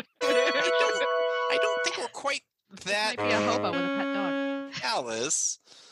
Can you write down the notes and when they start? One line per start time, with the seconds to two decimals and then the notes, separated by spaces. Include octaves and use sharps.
0.21 B4 E5 C#6 F#6
3.18 G#2
3.72 C#4